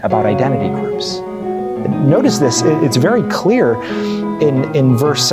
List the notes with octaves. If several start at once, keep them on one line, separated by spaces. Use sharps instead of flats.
F#3
C#3
G#3
F#3
G#4
F#3
F#3
G#3
F#4
B3
A2
D#4
G#3
B2
E4
B2
B2
G#3
G#3
B3
B3
E4
E4
G#3
E3
E4
A2
D#3
D#3
G#4
B2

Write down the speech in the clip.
about identity groups. Notice this, it's very clear in, in verse